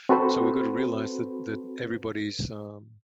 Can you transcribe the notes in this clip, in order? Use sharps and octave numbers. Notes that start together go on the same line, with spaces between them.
C4 F#4 A4 B4 C5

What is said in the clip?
So we've got to realize that that everybody's um,